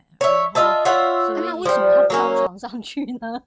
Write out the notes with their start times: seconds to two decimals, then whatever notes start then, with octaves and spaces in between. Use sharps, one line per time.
0.21 C#5 E5
0.55 F4 D#5 E5 A5
0.85 F4 C#5 E5 F#5
1.65 F3 G3
2.10 F#3 A#3 C#4